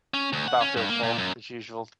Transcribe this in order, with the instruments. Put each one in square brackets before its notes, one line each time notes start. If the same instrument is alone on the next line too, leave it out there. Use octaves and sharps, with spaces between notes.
[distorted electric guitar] C#4
D2
F#5
C#4
G2
A#3
A#2
F#2